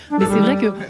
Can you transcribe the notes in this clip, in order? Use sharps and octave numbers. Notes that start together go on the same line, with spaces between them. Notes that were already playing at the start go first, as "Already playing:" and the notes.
D4
A4
G3